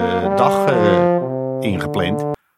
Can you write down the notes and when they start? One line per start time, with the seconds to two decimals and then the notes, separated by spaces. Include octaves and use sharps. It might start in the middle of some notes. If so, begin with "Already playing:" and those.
Already playing: A#3
0.22 G3
0.72 F3
1.21 C3
1.71 D3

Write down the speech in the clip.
eh, dag eh, ingepland.